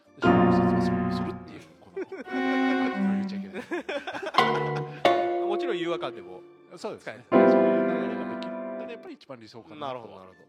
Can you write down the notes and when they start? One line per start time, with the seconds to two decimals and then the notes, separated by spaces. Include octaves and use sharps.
0.22 A#1 F#2 B2 F4 F6
2.28 C4 F#4
2.95 G3
4.38 D2 A#4 B4 F#5 C6
5.05 F4 B4 C#5 D#5 F5
7.32 G3 B3 C4 E4 F4